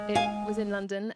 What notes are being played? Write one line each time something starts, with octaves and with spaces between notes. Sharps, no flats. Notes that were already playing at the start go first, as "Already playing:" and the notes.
Already playing: G#3
F5 G#5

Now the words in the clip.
It was in London